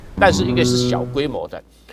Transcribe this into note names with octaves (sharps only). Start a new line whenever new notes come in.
F#2
G2
B2
B2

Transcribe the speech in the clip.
但是一个是小规模的。